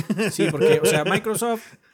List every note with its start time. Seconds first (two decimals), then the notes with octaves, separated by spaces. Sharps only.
0.59 A#4
0.80 A#4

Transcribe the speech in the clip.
Sí, porque, o sea, Microsoft